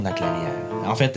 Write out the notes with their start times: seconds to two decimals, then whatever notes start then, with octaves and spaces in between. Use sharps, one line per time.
0.11 E4
0.22 A2 D#4 F4
0.46 F3
0.71 A2